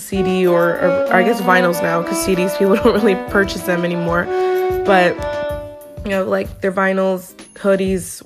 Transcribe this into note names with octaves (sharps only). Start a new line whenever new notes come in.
F#4
D4
C#4
A#3
B3
D4
E4
D4
B3
E4
E4
D4
F#4
E4
D4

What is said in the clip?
CD or, or, or I guess vinyls now, because CDs people don't really purchase them anymore. But you know, like their vinyls, hoodies,